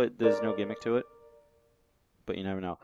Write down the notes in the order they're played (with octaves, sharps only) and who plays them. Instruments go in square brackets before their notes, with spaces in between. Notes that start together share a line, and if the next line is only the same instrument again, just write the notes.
[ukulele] A#4 D5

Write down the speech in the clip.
it, there's no gimmick to it, but you never know.